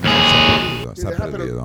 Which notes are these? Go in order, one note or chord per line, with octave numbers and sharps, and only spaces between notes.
D#2 G#4